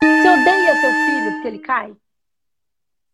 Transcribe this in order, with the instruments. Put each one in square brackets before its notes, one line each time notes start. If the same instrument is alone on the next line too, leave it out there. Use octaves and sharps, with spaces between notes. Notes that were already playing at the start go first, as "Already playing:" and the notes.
[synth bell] D#4 [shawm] A5